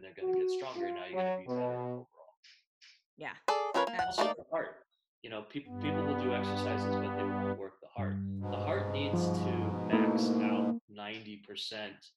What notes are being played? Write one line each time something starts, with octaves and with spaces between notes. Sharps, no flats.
F#4
F4
F#3
B2
G#4 A4 D5
F3 C#4 A#4 B4 C#5
A#3
F#5
A3 A#3 D#4 F#4 D5
G2 B3
G2
G#2 B2
F3
A3 A#3 D#4 E4